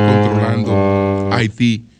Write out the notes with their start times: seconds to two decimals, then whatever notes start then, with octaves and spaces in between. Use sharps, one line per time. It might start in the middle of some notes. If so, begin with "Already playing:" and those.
Already playing: G#2
0.65 G2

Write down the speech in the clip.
controlando Haití,